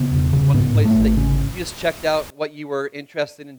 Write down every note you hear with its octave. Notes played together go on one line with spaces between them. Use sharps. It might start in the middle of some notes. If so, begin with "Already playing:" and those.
Already playing: C#3 B3
E1
C#3
G#2 B3
G#2
A3
G#1
C#3